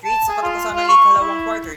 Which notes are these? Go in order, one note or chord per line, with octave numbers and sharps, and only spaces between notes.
A5
G#4
F4
F4
C#6
E4